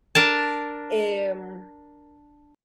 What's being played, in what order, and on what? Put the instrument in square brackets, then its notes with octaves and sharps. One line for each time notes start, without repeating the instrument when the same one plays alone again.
[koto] D4 A#4 A5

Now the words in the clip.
Em,